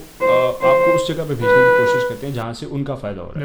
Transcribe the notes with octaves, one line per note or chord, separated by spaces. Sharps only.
C5
C5
B4